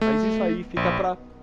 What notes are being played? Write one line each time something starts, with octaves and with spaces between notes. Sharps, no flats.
A3
A#1